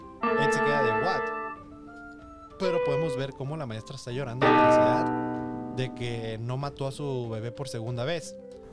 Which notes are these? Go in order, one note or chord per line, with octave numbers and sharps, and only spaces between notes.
A3 A#3 A4 E5 A5 D6
B4
B2 F#3 B3 D#4 G4 A4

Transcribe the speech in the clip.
Ed se queda de what? Pero podemos ver cómo la maestra está llorando de felicidad de que no mató a su bebé por segunda vez.